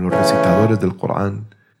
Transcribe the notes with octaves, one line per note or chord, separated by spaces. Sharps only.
C#3 E3 A3 C#4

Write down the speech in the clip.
los recitadores del Corán,